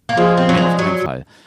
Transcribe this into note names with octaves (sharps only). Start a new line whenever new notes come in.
A#3
F3 G#3
C4
F#3
G#3
F#3